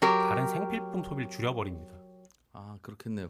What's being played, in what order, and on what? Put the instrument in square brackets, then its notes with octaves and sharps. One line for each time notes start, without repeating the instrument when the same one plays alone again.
[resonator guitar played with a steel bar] F#3 G4 A#4